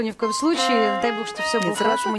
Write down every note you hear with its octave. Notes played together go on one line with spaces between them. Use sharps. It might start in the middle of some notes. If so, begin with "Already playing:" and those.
C6
C4 F5
G#4
D#5 A#5
B5 F#6